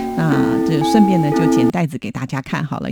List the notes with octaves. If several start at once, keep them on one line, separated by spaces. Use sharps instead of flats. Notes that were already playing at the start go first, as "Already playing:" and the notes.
Already playing: A#3 C#4 F#4 G5
C4 E4 A4
G#5
C4 E4 A4